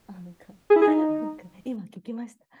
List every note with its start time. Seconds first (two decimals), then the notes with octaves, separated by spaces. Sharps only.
0.70 G#4
0.76 E4
0.82 G#4
0.87 D#4